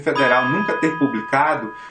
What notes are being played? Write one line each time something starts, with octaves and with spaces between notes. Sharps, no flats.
B5 D#6 G#6 D#7 G7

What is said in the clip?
federal nunca ter publicado